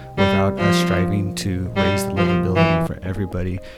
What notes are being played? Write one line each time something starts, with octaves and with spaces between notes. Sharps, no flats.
G3
F3
G3
F3
E3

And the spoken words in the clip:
without us striving to raise the livability for everybody.